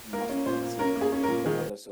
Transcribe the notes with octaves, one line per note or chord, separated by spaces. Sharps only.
A#3 A#4
C#4
A#2 C5
A#3
C#4 A#4
A#3
G#4
C#4
A#4
A#2
D#3 G#4